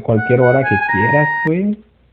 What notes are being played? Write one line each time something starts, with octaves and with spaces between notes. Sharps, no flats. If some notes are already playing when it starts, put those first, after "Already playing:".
F#5
F#5
G#5
G#5
A#5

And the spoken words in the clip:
cualquier hora que quieras, güey?